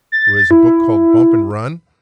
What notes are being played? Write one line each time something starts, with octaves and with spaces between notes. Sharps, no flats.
A6
E4